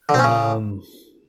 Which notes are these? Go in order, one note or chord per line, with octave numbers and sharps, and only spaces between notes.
D3
C4
C#4
C#3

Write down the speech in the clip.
Um,